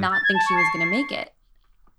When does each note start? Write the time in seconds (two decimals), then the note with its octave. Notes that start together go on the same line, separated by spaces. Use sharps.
0.13 A6
0.24 G#6
0.35 A5
0.46 C#6
0.57 C7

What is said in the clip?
not think she was going to make it.